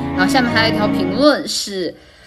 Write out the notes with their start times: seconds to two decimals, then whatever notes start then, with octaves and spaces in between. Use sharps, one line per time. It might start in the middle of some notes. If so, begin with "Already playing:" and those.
Already playing: E2 C#3 E3
0.13 C#4
0.45 G#2 D#3 F#3 D#4
0.78 C#4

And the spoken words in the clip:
然后下面还有一条评论是。